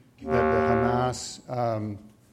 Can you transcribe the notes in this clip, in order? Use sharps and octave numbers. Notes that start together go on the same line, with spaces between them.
D#2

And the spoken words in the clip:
that the Hamas um,